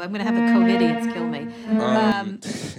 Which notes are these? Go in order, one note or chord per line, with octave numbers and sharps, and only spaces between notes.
A#3
A3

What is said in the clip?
I'm gonna have the COVIDiots kill me. Um,